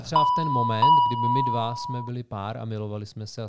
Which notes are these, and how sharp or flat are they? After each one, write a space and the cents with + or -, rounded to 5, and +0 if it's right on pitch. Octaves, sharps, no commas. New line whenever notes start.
B5 +5
B5 -25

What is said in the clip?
třeba v ten moment, kdyby my dva jsme byli pár a milovali jsme se a